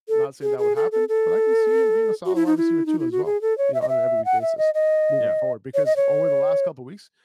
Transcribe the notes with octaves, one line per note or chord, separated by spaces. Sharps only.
A4
G#4
G#4
A4
A4
A4
F#4
E4
D#4
E4
D#4
E4
F#4
G#4
A4
C#5
E5
D#5
E5
F#5
E5
D#5
D#5
C#5
D#5
C#5